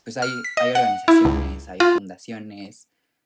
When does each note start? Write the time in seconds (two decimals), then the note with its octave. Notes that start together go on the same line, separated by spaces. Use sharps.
0.22 F6
0.44 B6
0.57 D#5
0.75 F#5
1.08 E4
1.25 C#2
1.80 F4